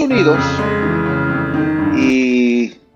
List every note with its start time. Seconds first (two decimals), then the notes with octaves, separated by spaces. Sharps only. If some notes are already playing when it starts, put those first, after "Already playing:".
0.10 C#3
0.34 F2
0.58 G#3
0.82 E3
1.06 C#3
1.30 F2
1.54 D#3
1.78 G2